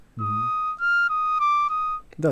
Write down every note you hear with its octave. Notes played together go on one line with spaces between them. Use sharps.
D#6
F6
D#6
D6
D#6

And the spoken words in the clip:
Mhm. Da,